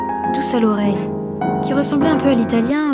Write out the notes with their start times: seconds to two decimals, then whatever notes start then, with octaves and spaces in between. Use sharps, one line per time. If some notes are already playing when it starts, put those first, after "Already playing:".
Already playing: F2 F3 G#3 A#5
0.09 G#5
0.23 F2 F3 G#3 G#5
0.82 F#1 F2 D#3 G#3
1.41 F#1 F2 D#3 G#3 F#5
2.01 F#1 F2 D#3 F#3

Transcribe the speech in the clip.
douce à l'oreille, qui ressemblait un peu à l'italien